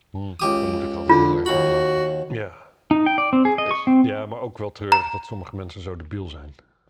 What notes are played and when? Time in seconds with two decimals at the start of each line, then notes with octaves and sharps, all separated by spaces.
0.40 C#2 G4 D#6
1.09 D3 F4
1.46 D#2 F#4 B5
2.91 D#4
3.06 G5
3.18 D5
3.33 C4
3.45 G#4
3.58 D#5
3.71 C#6
3.87 C4
4.92 A#5